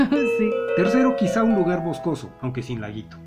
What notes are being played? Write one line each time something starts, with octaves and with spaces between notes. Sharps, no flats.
A#4
A#4
C5
A#4 C#5
C#5 F5
C#5 F5
C5 E5
E5 G5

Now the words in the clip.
sí. Tercero, quizá un lugar boscoso, aunque sin laguito.